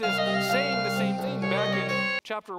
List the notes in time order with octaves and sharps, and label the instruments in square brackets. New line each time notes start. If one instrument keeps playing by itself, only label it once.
[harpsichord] C2 [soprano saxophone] F5
[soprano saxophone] D#5
[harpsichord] C3
[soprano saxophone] F5
[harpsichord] C2 [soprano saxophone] F5
[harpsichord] C2
C3
C2
[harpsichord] C2 [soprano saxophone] C#5
[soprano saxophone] D#5
[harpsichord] C2
[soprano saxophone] C#5
[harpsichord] C4 [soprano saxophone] C#5